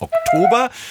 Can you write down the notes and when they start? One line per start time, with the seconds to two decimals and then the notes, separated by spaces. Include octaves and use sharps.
0.12 E5
0.27 F5
0.43 F#5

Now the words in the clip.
Oktober.